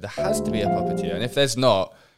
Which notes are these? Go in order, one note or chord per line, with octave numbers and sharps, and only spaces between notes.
D2 E5
G#3
F3
A#1 F5
G3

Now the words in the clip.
There has to be a puppeteer, and if there's not,